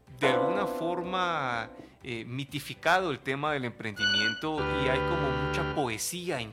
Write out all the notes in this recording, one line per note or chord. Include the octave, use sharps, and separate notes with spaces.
B3 C4 D4 E4 F4 B4
F#6
D2 G4 B4 F6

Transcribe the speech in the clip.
de alguna forma eh, mitificado el tema del emprendimiento y hay como mucha poesía en